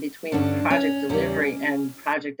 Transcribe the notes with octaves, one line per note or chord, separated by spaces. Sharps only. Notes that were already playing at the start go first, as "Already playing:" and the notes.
G2 D3 A3 C#4 D4
C#4
E2 C#3 E3 G3 C#4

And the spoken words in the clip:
between project delivery and project